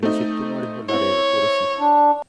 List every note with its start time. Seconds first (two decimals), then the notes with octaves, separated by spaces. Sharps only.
0.03 A3 C4 D#4
0.89 C4 E4 C#5
1.79 D4